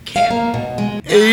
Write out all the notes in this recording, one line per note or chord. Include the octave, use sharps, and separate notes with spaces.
F5
A#3
B2
G#3